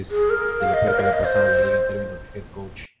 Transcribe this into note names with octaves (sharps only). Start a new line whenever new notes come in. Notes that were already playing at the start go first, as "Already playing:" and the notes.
G#4
A#4
F5
D#5
A#4
F5
D#5
C5